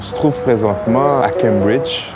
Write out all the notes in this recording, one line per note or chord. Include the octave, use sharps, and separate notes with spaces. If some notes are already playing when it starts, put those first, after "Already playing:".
B3
B3
A#3
G#3
F#3
E3
F#3
E3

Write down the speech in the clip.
se trouve présentement à Cambridge,